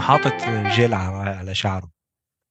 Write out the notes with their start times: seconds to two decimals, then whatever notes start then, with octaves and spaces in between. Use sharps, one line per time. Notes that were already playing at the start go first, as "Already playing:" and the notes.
Already playing: A2 F3 C4
0.13 G4
0.24 A4
0.42 F4
0.47 G4
0.64 G4
0.70 F4